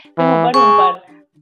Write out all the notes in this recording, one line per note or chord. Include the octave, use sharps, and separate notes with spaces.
E3
G#4 C#6